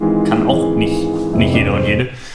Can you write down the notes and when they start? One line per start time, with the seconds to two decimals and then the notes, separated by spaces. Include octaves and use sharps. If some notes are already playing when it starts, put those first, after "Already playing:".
Already playing: G#1 G#2 E3 G#3 F4 F5
0.52 G#1 G#2 E3 G#3
1.33 F1 F2 C3 G#3 B3 E4 E5
1.54 D4 D5
1.74 C4 C5